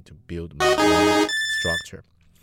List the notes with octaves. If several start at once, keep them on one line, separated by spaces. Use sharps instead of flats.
F#4 D#5
D#4 G#4
A6